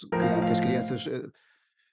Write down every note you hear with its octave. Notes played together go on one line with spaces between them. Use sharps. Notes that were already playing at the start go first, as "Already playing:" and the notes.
A2 F3 A#4
F5
D#5
F5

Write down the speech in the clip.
que, que as crianças uh,